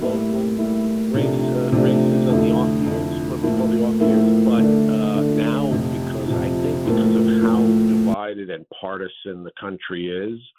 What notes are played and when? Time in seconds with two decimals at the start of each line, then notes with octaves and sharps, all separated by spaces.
0.01 A2 G3 A#3 E4
0.58 A2 G3 A#3 E4
1.14 C3 F3 A3 D4
1.72 C3 F3 A3 D4
2.29 F2 D3 A3 E4
2.86 F2 D3 A3 E4
3.43 A2 F3 A#3 E4
4.00 A2 F3 A#3 E4
4.57 D3 A3 D4
5.15 D3 A3 D4
5.71 F2 C3 F3
6.28 F2 C3 F3
6.85 A2 F3 A#3
7.42 A2 F3 A#3